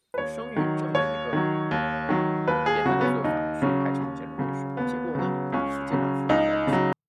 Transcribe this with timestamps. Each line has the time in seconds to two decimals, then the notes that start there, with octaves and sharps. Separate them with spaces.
0.14 B4
0.18 D#2 C#5
0.56 D#3 F#3
0.94 D#2 C#5
1.33 D#3 F#3
1.71 D#2
2.09 D#3 F#3
2.48 D#2 B4
2.66 G#4
2.85 C#3 F#3 F#4
3.01 B3
3.05 C#4
3.24 D#2 D#4
3.62 C#3 F#3 C#4
4.00 D#2
4.38 C#3 F#3
4.77 D#2 B3
5.15 C#3 F#3
5.52 C#2 C#4
5.91 C#3 F#3
6.29 C#2 D#4
6.67 C#3
6.73 F#3